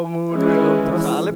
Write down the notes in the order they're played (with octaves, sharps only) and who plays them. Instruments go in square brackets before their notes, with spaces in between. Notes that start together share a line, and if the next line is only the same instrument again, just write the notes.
[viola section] E3 G#3 C#4 E4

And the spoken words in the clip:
ngono ya ampun. Terus soalnya